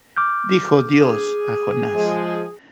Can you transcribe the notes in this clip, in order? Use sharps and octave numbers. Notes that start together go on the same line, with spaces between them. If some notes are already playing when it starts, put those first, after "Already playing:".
D6 F6 G6
G#4
F3 G#3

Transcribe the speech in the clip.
dijo Dios a Jonás,